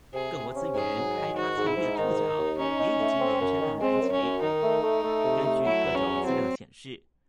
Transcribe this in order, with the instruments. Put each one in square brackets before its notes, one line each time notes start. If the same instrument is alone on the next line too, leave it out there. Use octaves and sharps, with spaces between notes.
[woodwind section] C3 [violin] G#4
[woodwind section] C3
C#4
[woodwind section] G#2 [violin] G#4
[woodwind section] F#3
D#3
[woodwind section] G#2 [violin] F#4
[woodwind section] G#2
[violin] E4
[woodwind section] G#2
[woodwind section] D#3 [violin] D#4
[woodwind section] D#3
D#2
[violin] C#4 [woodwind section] D#4
[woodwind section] D#4
A3
C4
F#2
D#3
[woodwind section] G#3 [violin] C4
[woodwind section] F#2
[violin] C#4
[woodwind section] F#2
[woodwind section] D#3 [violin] D#4
[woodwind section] A3
A3
A3
C3
A3
[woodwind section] F#3 [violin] E4
[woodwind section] E2
[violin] C#4
[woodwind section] F#3
[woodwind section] E2 [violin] C4